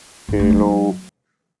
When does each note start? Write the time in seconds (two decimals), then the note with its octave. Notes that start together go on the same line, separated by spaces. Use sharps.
0.29 G2
0.39 A3
0.50 F#3